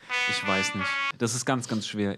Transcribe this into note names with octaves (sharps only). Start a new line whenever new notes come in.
B3
D4
C#4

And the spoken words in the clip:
Ich weiß nicht. Das ist ganz, ganz schwer.